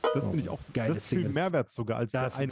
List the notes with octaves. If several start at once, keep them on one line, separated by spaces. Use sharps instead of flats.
A#4 B4 D#5